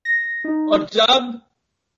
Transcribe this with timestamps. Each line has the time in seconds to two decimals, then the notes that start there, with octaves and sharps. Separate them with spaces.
0.05 A#6
0.44 D#4